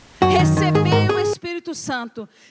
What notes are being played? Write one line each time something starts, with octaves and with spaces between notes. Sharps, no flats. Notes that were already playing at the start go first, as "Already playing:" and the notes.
F#2 F#4
D#3
D#3
G#2 G#4
G#2 A#4
G#4